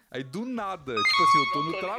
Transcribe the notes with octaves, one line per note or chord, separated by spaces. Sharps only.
D#6
C7
C#6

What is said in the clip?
Aí do nada, tipo assim, eu tô Não no tô ligado.